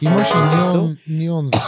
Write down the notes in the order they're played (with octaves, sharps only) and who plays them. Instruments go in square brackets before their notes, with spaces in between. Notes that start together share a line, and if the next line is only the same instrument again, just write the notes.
[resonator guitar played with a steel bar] A3 C#4
A3 C#4
G#3 B3
D#3
B3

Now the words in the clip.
Имаше неон, неон